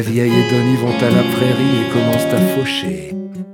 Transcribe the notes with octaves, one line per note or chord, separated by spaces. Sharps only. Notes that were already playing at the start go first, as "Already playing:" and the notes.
G1 F3 G#4 B5
A2 C#4 D4 F4
D#2 A#2 D#4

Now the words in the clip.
vieille et Donny vont à la prairie et commencent à faucher.